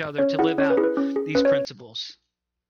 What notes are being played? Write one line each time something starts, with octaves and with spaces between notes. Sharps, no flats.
C#4 C#5
E4 G#4 F#5
C#4 C#5
B4
E4 G#4
B4
C#4
G#4
C#4 B4
C#5